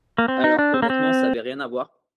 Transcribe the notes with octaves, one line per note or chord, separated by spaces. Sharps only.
A#3
C4
D#4
D4
C4
A#3
C4